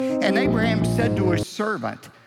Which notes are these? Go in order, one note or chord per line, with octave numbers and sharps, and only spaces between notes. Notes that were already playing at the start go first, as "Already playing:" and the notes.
Already playing: C4
D#4
G3
A#1
A#1
A#1
G#2
G#2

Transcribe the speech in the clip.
And Abraham said to his servant,